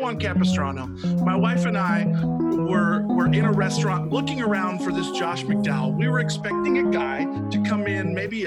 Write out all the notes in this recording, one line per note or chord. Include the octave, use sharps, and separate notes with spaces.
D#3
F#2
F#3
F#2
F#2
F#2
F3
B3
F3
F3
F3
G#3
E3
B3
E4
E3
G#3
G#3
B3
D#3
G#3
B3
D#3
D#3
C#4
C#4
G#3
G#3
C#4
F#4
C4
C3
G#3
D#3
G#3
D#3
G#3
G#3
F4
F4
G#3
G#3
C#4
G#2
G#3
G#3
G#2
E3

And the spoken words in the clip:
Juan Capistrano. My wife and I were were in a restaurant looking around for this Josh McDowell. We were expecting a guy to come in, maybe